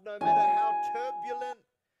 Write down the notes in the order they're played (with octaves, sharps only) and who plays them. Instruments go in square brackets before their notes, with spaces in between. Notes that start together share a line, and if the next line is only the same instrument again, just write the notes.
[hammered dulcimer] G#5